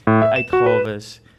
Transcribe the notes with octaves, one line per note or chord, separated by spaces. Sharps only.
A2
E5
E7
F#4
B4